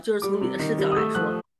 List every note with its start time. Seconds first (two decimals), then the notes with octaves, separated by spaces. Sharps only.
0.22 G3 D6
0.41 C3
0.59 D#3
0.79 G3
0.92 D#6
0.96 A3 E6
1.15 F3 F#6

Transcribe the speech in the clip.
就是从你的视角来说，